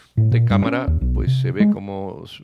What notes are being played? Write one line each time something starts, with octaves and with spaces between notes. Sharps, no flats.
A2
A#2
G2
C#4
D#2
B1
C3
G#3